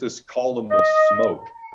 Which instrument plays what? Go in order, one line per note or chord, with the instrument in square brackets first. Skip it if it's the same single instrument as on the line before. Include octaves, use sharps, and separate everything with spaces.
[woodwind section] D#5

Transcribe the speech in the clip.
this column of smoke.